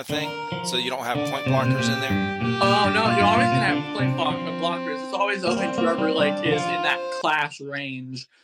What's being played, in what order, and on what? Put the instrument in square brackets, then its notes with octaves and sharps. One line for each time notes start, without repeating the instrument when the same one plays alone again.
[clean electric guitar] D3
[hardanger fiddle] A#4
[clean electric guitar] F3
[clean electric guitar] D3 [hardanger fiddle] D5
[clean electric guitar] C3 [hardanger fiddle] C5
[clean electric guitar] A#2
C3
[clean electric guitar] A#2 [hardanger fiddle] G4
[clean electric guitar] G2
[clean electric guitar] A#2 [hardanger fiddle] G4
[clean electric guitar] A#2
G2
[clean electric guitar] A#2 [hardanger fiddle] F4
[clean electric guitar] G2
A#2
C3
[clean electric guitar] D3 [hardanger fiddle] D4
[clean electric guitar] C3 [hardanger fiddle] C4
[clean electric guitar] F3
A#3
[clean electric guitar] G3 [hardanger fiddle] C4
[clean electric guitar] A#3
[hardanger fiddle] C4
[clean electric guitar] G3
[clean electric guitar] G3 [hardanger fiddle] D4
[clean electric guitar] D3
[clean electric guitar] F3 [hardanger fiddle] F4
[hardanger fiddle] C5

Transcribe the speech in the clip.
of thing so you don't have point blockers in there Oh no, you're always gonna have point block- uh, blockers. It's always open to whoever like is in that class range.